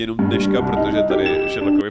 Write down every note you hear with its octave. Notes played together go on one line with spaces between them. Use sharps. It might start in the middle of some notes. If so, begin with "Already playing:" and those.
G2
C2
D#4
G4
E7
D4